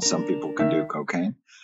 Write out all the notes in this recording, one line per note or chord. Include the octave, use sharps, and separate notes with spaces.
D4 A#4
D#3 E5